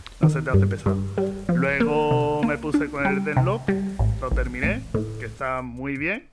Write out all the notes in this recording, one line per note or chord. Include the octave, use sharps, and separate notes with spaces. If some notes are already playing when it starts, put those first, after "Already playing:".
D#3
G2
G2
G3
F3
A#3
C3
A#3
D4
G3
C3
G3
A1
A1
A1
A2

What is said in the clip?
No se te hace pesado. Luego me puse con el Denlop, lo terminé, que está muy bien.